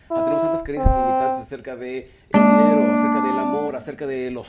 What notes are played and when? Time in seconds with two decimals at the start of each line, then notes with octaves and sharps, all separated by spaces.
0.11 E4
0.78 C4
2.34 G#3 A#3 D4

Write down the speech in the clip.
Ah, tenemos tantas creencias limitantes acerca de el dinero, acerca del amor, acerca de los